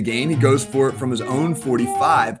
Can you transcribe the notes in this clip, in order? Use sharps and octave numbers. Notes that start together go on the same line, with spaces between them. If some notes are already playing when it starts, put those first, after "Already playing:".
A3
F4
A#2
G#3
C#3
G#2
F#4
A#3
D#2
G4
F#2
D#3